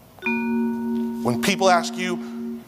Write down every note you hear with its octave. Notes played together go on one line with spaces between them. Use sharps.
A#3 F#4